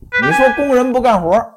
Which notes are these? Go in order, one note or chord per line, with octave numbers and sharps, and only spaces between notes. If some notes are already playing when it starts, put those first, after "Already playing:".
B4
G4
G#5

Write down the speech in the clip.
你说工人不干活，